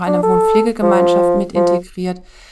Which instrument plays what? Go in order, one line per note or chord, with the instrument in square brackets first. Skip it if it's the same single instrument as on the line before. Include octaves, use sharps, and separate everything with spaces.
[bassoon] D4
A4
F3
F3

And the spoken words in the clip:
eine Wohnpflegegemeinschaft mit integriert,